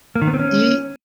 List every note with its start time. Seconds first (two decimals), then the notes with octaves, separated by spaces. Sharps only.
0.16 A#3
0.22 D#3
0.28 B3
0.34 C4
0.40 C#4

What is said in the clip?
y